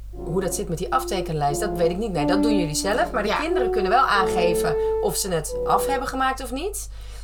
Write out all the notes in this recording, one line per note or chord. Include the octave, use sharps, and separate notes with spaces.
F2 C#3 F#3 F4
F4
A2 F3 G#3 F4
D4
F#2 F3 G#3 D4
F4
F#4
A2 F#3 A3 A4
F2 D3 F#3 B4